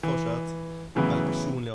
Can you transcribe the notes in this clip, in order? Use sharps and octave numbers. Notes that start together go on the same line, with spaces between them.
E3
A2 C#3 E3 F#3 B3 E4